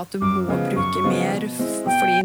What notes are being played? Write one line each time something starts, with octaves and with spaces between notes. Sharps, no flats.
F#2 D6
C#3 F3 G#3 B3
F#2 C#6
C#3 F3 G#3 B3
B2
G#3 C4 E4
B2 G5